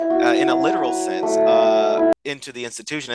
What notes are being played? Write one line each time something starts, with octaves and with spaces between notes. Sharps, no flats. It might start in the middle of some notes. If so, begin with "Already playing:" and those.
Already playing: E4
F#4
F#3
B4
A3
E5
E4